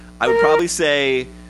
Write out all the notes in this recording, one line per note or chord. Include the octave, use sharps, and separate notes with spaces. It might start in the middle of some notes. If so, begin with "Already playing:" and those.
A#4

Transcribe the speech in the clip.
I would probably say